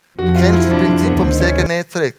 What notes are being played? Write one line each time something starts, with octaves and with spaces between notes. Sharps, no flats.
F2 C3 F3 F#4
F4
E4
D4
B3
D2 C3 D#3 G3 C4
C#4